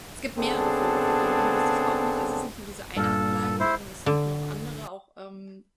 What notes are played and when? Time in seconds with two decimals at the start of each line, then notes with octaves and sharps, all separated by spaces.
0.38 C#3 B3 C4 D4 G#4 A4
2.97 G2 A#2 A4
3.60 E4 C5
4.06 D3